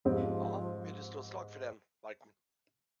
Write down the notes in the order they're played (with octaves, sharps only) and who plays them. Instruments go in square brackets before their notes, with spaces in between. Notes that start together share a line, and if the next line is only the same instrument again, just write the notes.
[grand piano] G#2 G3 C4 [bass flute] F3